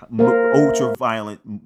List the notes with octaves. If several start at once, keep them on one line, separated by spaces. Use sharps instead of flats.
A#3 A#4 C5 F5
E5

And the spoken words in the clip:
ultra violent